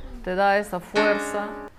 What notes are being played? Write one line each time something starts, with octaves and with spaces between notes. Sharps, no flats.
G#3 C#4 D4 F#4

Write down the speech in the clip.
te da esa fuerza